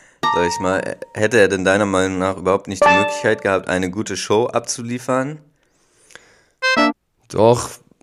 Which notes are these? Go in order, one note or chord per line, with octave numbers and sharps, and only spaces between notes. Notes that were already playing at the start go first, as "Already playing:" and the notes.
A5 A#5 D6
D5 A5
C5
A#3 D4 E5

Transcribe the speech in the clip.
sag ich mal, hätte er denn deiner Meinung nach überhaupt nicht die Möglichkeit gehabt, eine gute Show abzuliefern? Doch,